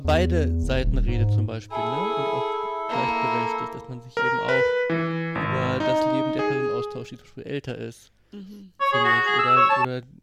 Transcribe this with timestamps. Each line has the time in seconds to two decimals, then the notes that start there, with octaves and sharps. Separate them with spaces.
0.05 E2
0.63 F#1
0.82 D#1
1.08 G#2
1.71 E4 G#4 A4
2.89 A#3
4.17 A#4
4.49 B4
4.90 E3
5.35 G#1
5.80 D#4
6.39 G#4
8.80 C#5
8.93 G#4
9.04 F#4
9.26 G#4
9.39 E6
9.56 C#5
9.70 A5